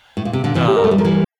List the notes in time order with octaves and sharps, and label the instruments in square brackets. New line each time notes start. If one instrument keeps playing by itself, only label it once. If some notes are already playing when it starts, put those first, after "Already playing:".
[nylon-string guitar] A2
A#2
C3
A#2 D3
C3 E3
[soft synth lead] G4
A#4
[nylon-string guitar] A3 [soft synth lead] A4
[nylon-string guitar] G3
[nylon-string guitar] F3 [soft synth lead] A#4
[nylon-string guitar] E3 G3